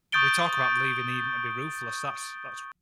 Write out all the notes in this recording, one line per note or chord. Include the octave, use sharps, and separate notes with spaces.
C#6 D#6 G6 A6 D7 G7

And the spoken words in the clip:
we talk about leaving Eden to be ruthless. That's that's